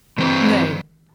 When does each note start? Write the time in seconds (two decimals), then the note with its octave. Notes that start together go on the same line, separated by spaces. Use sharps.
0.18 G2 E3 C4 C5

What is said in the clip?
Nee.